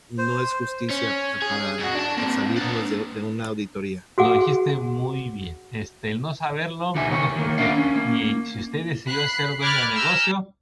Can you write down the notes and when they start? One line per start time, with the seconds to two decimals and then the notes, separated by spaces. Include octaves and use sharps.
0.18 C5
0.91 C#4
1.42 G#4
1.79 F2 F#4
1.95 D4 A5
2.17 A#3 C4
2.56 B3 D4
4.18 F#4 G#4 F#5
6.95 D2 D#4 G4 E5 G#5
7.08 C#2 D#3 C#5
7.36 D#3 A#3
7.58 B3 C#4 D4 D5 E5 F5
7.78 C#4
7.96 A#3
9.08 B5 F#6 C7
9.61 B5 D6 F6 F#6 G#6 A6
9.94 G#5 A#5 E6 F6 G6